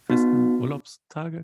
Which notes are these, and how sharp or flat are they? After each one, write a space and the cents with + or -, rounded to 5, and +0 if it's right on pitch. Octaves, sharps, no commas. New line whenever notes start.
B3 +0 D#4 -20 F#4 -30